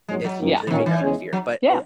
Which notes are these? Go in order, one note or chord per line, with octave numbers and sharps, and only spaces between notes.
A#1 G#2 F#3 G#3
F#3
F#1 F#2 D#3 A#3 D#4
E3
A#2 D#3 A#3 C#4
E3
E2 C#3 G#3 C#4
F#3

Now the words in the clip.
it's usually yeah. being done out of fear. But yeah.